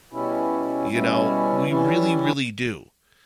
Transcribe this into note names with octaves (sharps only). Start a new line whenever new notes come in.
B2 G3 C#4 E4
B2 G3 C#4 E4
E3 G3 C#4 E4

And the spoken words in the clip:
You know, we really, really do.